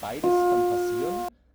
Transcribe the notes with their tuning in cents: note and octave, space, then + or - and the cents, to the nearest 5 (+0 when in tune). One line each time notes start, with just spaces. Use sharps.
F4 +30